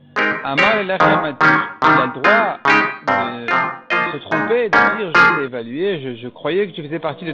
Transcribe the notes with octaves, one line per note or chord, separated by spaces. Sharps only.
G#3 C4 D#4 G4 A#4
G#3 C4 G4 C#5
F2 D#3 G#3
D#3 G3 A#3 C#4
C3 D#3 G3
G#3 C4 F4
C#3 G#3 D#4 G4
G2 G3 C4
C3 F3 C4 F4
F3 A#3 F4 C5 D#5
A#2 G#3 D#4
G#2 G3 A#3 C#4
F3 A#3 F4 G#4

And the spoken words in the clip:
Amar il a le droit de se tromper de dire je t'ai évalué, je, je, croyais que tu faisais partie de